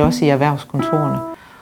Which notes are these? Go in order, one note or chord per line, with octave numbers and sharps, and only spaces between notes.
B3
E4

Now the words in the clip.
også i erhvervskontorene.